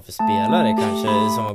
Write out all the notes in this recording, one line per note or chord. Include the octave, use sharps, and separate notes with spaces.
A3 A5
A3
G4
A3 B5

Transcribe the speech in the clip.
för spelare kanske som har